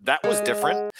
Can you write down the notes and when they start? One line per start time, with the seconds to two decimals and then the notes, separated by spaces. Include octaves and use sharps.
0.24 G#3 G#4
0.43 G#4
0.62 F#5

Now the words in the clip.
that was different,